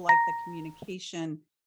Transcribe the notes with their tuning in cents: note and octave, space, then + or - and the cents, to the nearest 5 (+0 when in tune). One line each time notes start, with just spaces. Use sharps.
A#5 +0